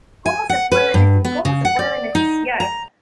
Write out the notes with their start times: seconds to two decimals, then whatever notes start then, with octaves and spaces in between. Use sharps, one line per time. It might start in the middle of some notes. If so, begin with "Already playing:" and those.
0.26 G#5
0.49 F#5
0.72 B4
0.94 G2
1.25 B3
1.45 C#3
1.65 F#5
1.79 D5
2.15 D#4
2.60 A#5